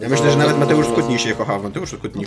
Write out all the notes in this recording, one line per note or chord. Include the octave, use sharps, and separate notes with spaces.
A#2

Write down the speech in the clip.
Ja myślę, że nawet to- Mateusz to. Skutnik się kocha w Mateuszu No Skutniku.